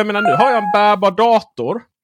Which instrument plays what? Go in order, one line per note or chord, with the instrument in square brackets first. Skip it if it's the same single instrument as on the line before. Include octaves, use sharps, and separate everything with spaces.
[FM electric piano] F6
F5
E6
G#5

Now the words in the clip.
jag menar nu har jag en bärbar dator